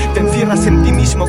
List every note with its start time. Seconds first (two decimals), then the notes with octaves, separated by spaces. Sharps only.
0.19 E3 G#3 G#4
0.36 C#3
0.53 C#3 E3 E4
0.70 E2 C#3 C#4
0.86 B2 B3